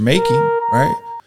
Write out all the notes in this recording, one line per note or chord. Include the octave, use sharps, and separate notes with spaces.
A#4
A#5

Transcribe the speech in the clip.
making, right?